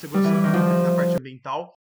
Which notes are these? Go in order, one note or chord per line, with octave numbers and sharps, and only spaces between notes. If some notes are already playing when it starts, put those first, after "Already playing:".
G3
E3
E4
D#3
F3